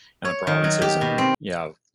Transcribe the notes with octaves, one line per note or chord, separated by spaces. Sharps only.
C#5
D#3
F#3
G4
B2
C4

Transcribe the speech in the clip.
and the provinces, and yeah,